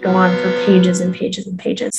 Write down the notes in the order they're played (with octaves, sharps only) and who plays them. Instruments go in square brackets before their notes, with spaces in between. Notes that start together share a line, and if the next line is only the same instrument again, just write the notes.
[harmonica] F3 F#3 B3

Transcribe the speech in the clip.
go on for pages and pages and pages.